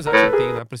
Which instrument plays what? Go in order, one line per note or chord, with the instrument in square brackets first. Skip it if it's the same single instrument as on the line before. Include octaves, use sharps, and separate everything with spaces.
[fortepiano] A#4
[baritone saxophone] A2 [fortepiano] A4 B4
[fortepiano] G#4 A#4